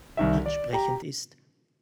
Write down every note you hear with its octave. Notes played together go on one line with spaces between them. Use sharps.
C2 D#3 E5
D5
G4 A#5